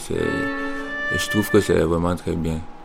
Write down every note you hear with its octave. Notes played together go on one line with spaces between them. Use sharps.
C#4 A4
D5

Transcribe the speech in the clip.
C'est, et je trouve que c'est vraiment très bien.